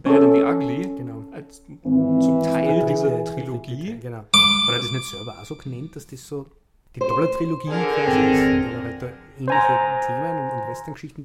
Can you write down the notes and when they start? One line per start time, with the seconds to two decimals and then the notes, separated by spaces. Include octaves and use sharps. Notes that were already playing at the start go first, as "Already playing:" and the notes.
0.06 C#4 A4
1.85 G#1 E3
2.62 G#4
4.34 D6
7.01 C5
7.68 D3 G#4 A#4
8.07 G#1 F2 C4 G5 A#6
9.48 C5 G#5 A#5